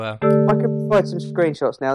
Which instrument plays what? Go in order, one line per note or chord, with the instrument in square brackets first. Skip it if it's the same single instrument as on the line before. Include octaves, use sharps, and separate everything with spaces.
[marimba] D3 A3 G4 A4 D5 E6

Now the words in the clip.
uh I can provide some screenshots now.